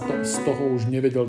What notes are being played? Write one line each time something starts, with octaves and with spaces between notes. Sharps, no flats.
B3
A3 C#4
F#3 B3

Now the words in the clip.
to, z toho už nevedel